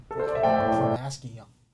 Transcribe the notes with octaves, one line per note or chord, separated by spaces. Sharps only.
A4
C5
D5
E5
A3 D5 G5
A2
A3